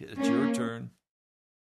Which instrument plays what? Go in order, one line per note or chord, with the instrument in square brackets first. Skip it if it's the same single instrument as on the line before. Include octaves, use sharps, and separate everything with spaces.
[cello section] A#3 C#4